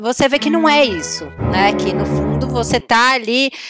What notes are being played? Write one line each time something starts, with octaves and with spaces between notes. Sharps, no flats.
A3
E2 B4
D2 C#3 F#3 G#3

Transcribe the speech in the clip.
Você vê que não é isso, né? Que no fundo você tá ali